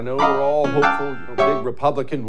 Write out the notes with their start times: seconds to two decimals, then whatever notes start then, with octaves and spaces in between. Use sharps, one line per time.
0.19 D#5 F5 A#5 B5 D6
0.64 C#4
0.82 F5 G5 A5 D6 E6 F#6
1.38 G4 C#5 E5